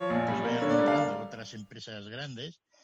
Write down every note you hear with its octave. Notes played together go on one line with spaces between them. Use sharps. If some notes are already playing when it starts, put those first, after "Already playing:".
Already playing: F3 C#5
A#1
G3
A#3
D3 C#5
D5
G3
F5